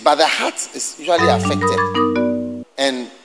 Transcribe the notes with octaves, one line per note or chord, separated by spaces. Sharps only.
G2 F#3 A4 D#6 A6
G3 D4
A#4 B5 D#6
B5 C#6 D6 G#6 A6
B3 D#4 A#4 D6 D#6
B3 F#4 D5